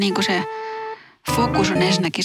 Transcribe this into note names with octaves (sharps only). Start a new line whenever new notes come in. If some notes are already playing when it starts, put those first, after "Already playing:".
A4
D#2 C3 B3 D4
D#4
E3 F#3 A4 D#5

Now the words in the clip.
niin se fokus on ensinnäkin